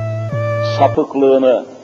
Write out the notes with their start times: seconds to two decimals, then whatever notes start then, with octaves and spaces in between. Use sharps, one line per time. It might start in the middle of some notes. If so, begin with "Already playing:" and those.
Already playing: A2 E5
0.32 A2 D5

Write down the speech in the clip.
sapıklığını